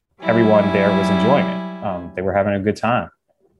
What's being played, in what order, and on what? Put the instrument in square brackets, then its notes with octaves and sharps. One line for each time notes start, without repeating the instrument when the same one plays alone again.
[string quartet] F#3 G3 E4 G#5